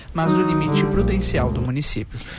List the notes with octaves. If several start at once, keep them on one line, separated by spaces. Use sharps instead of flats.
F#3 D#4
D3 G3
A#1
G#1 D2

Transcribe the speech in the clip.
mas do limite prudencial do município.